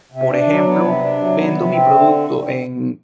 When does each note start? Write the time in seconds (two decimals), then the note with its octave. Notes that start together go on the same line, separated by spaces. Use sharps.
0.12 C3
0.30 D4
0.48 F#3
0.65 B3
0.83 C3
1.01 D4
1.18 F#3
1.36 B3
1.55 C3
1.72 C4
1.90 D3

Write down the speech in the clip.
Por ejemplo, vendo mi producto en